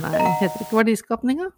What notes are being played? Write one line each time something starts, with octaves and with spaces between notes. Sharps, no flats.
D#5
A#5
F#5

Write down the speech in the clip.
Nei, heter det ikke verdiskapning, da?